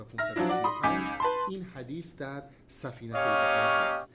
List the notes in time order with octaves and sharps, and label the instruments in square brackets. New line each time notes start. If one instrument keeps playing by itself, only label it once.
[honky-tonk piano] E5 F6 A#6
F3 F#3 D4 E4
F#4 D5
B5 C6 D#6
C#2 D#4 G#5 D6 G6 B6
B4 A5 C6
[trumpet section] A#3 C#4 G4 C#5 D#5 F5